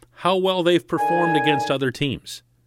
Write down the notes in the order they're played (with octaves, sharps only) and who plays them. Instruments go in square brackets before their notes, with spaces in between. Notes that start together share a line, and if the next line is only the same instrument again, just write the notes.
[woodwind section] D3 D#3 D#4 G#5